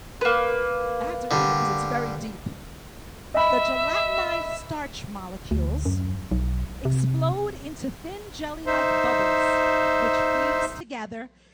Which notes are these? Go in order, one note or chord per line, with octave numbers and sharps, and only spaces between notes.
A#3 B4
D3 G3
D#5 E5 B5
D2
F#2
B1
C3
D#4 C5 E5